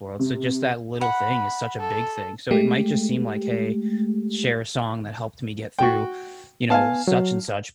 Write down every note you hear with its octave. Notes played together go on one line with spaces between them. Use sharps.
C3
F#5 B5
A4
G#3 A3 G4
F#4 G5
B3 F5 G#5 A5
F#3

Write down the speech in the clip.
world. So just that little thing is such a big thing. So it might just seem like, hey, share a song that helped me get through, you know, such and such,